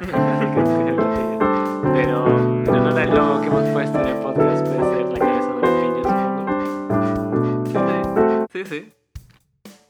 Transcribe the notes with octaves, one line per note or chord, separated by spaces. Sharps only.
D3 A3 C4
A2 E3 B3 E4
A3 E4 A4 C5
G3 D4 A4 C5
D3 F#3 C4
B2 A3 D4 F#4
B2 G3 B3 E4
E3 A3 D4 A4
D3 A3 E4
A3 C4 E4 A4 D5
D3 F#3 B3 E4 A4
F#3 C4 G4 D5
B3 D4 G4 C5
E3 B3 F#4 C5
G3 C4 G4
G3 D4 G4 C5
A2 G3 D4
B2 A3 D4
E3 G3 C4 G4 D5
A3 C4 F#4 A4